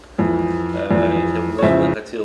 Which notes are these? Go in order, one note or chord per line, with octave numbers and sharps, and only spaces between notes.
F2 E3
F2 E3
C#5
F2 C#3 E3 C5 E5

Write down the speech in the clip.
Э, я бы, наверное, хотел